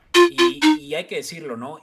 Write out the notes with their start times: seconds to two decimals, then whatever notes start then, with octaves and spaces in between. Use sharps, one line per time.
0.15 F4
0.38 F4
0.62 D#4